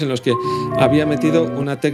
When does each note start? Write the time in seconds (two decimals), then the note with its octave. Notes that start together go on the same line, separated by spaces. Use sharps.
0.30 F#4 C6
0.44 F2 A#2 D3
0.70 G4 E5
1.07 B2 B3
1.24 G4 A#4 C#5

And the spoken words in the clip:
en los que había metido una,